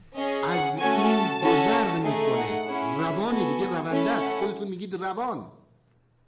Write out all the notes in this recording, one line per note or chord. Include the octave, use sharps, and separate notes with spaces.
C#4 G#4 D#5
F#5
A3 C#4 F#4 A4 G#5
A5
C#4 F#4 A4
A3 D#4 G#4
F#5
C#4 E4 G#4
E5
B3 F#4 A4 G#5
A3 C#4 E4 A4
F#5